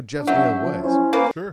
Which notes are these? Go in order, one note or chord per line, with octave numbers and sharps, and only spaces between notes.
D4
F#3 C#4 D4 E5 G6
F3
C#4 E4 C5 C#5
A#3 B4 C5